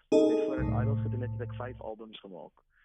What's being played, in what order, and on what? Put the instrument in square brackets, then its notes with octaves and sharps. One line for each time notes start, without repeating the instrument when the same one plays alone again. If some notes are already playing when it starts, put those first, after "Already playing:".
[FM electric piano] D#4 G#4 A4 D#5
C2 A2